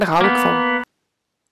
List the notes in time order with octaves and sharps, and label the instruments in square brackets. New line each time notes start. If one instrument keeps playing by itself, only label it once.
[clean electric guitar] A#3 B3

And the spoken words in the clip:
daar hou ik van.